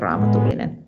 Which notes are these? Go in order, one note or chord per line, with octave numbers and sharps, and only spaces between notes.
A2 G#3 B3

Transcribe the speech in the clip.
raamatullinen.